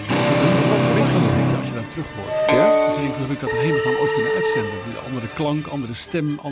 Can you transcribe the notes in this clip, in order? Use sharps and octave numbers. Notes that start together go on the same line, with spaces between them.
C3 E3 G3 A#3 D4
C#5 D#5 A5
D3 F#4 D#5
A4 A#5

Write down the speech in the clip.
Dat doe je Want niet. wat verwacht Meestal je? schrik je als je dat terug hoort. Ja? Want je denkt, heb ik dat in hemelsnaam ooit kunnen uitzenden? Die Andere klank, andere stem.